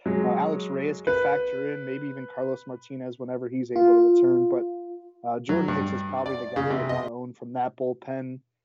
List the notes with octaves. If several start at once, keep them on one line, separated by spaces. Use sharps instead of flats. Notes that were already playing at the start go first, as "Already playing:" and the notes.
F#3 G#3
B4
F4
F#3
G2
D5
C#3
C3
D#5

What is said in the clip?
Uh, Alex Reyes could factor in, maybe even Carlos Martinez whenever he's able to return. But uh, Jordan Hicks is probably the guy I'd want to own from that bullpen.